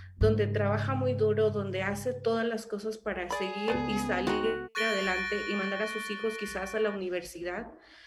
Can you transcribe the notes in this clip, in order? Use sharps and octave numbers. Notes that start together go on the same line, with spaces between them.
G#2 C#3
G#4 D5 B5
C#2 B3 A4 B4 D5
C4 D#4 F#4
C#6 F#6 A6 A#6 D7 G7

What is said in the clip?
donde trabaja muy duro, donde hace todas las cosas para seguir y salir adelante y mandar a sus hijos quizás a la universidad.